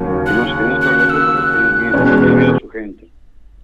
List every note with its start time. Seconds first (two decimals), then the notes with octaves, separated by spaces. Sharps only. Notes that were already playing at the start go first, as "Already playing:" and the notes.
Already playing: D#2 C#3 F#3 A#3 C#4
0.26 F#6
0.82 F#6
0.99 F#6
1.10 E6
1.37 F#6
1.94 E1 E2 B2 G#3 C#4